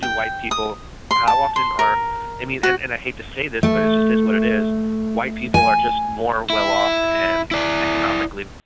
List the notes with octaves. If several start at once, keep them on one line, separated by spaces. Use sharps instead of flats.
G5
D#6
C6
A5
C6
A#4
F#4
A3
G#5
E4
E4 D5